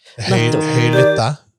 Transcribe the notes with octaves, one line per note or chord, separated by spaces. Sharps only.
D#3
G4 D5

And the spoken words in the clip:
Høy, høylytte?